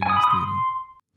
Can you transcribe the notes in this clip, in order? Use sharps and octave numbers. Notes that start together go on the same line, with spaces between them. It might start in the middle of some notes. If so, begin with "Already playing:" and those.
G#5
D#6
B5
D#6
C6